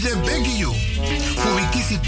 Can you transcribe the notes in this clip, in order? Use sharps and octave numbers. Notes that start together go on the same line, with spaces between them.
B2
C#3
B2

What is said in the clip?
de begi yu fu wi kisi